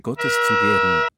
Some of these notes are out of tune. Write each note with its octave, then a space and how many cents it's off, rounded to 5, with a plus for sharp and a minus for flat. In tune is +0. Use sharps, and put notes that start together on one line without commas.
A#4 +40 E5 +0